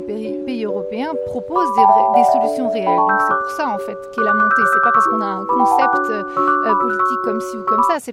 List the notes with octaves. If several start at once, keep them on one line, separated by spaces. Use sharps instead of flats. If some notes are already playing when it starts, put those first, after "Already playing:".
Already playing: D4 F#4 C#5
D4 F#4 C#5
G4 B4 D5
G4 B4 D5
G4 C#5 B5 D6
G5 B5
A5
E5 G5
G4 C#5
D5 F#5
E5
D4 A4 D5 E5
E5
D4 A4 D5 G5 B5
A5 C#6
E6 G6
C#6 E6
G4 C#5 D6 F#6
G4 C#5
G4 C#5 D6 F#6
D6 F#6
D6 F#6
E6 G6
G4 C#5 D6 F#6
E6 G6
D6 F#6
C#6 E6
E4 G4 B4
E4 G4 B4 B5 D6
G5 B5
F#5 A5
D6 F#6
D4 F#4 C#5 D6 F#6
D4 F#4 C#5 C#6 E6
D6 F#6
B5 D6
F#4 C#5 E6
F#6
C#6 E6
F#4 C#5
G4 C#5 C#6 E6
B5 D6